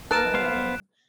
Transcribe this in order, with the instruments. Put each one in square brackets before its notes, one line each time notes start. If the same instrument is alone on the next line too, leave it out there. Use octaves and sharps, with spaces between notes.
[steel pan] A#4 A5 [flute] B4 [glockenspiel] F#6 D7 E7
[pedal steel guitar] B3 C5 F5